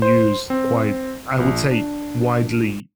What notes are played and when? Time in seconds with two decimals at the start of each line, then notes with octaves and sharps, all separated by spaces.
0.02 C5
0.50 C4
1.40 A#1
1.69 D4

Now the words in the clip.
used quite, I would say, widely